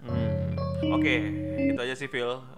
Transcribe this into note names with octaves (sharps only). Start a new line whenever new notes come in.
F#2 C#3 F3 G#3 C#5
C#5
D#4
C#4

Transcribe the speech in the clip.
Hmm. Oke, itu aja sih Phil.